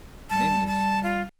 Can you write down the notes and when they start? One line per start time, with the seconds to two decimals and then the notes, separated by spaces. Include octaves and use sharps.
0.30 G3 A5
0.67 A5
1.03 F4